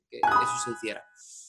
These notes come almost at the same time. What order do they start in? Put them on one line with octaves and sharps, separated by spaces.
G#5 F#6 D#6 B5